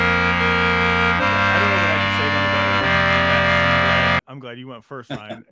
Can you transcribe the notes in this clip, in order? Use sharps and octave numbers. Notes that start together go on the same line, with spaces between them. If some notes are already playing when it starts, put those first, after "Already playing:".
Already playing: F2 F3 A#3 A#4
A#4
G2 G3 A#3 C5
D5
F2 C3 F3 A#3